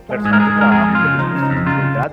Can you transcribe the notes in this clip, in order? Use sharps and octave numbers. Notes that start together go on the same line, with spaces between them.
G#3
G#2 G#4
A#4
G#2 G#4
G#3 A#4
F2 G#4
F2
F4
C#3
F3 D#4
C#3
D#4
F2
C#3 F4
C#3